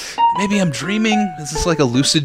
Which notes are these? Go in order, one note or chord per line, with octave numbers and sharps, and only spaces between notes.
A#5
B5
C#5
F4
F#5
A4
D5